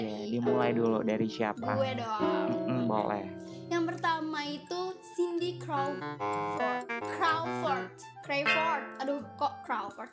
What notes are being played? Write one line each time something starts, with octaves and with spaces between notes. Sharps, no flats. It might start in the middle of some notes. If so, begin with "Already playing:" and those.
F#3 D#4 F4 G#4 A4 E5
A2 G3 F5
F#3 D#4 E4
F#3
D3
G#2
B3
A#3
G#2
G#2
B2
F#3
A3 C5 D#5 F5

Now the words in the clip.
aja nih. dimulai Oke. dulu dari siapa? Gue dong. Mm-mm, boleh. Yang pertama itu Cindy Crawford. Crawford. Crawford. Aduh, kok Crawford?